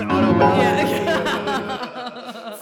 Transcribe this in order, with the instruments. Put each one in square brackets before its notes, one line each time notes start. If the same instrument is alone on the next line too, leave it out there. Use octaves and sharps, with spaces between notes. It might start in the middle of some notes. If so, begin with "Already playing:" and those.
Already playing: [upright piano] G#2
F#2
A2
F3
[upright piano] F#3 [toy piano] G#4 C#5 G#5 B5
[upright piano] G#3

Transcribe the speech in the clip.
autobiography. yeah,